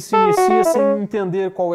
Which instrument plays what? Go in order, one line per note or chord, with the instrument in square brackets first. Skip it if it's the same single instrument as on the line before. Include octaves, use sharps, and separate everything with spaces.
[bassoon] A4
G#4
F#4
F#4
E4
B3
C#4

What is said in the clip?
se inicia sem entender qual